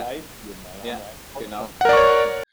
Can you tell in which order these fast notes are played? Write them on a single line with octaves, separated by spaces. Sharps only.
F#5 A#4 D5 C#6 C#5